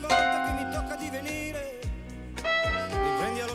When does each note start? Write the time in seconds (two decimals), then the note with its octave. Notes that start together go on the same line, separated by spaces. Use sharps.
0.10 C4 F5 F#5
2.44 E5
2.91 G4